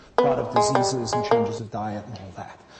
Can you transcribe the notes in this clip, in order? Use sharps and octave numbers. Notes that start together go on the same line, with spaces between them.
B3
G#3
G3
G#3
A#3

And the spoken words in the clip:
A lot of diseases and changes of diet and all that.